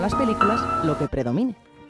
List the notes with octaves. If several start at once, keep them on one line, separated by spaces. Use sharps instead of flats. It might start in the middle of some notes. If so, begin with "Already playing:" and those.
Already playing: A#3
F#2 D#6
E6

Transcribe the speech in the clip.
las películas lo que predomine.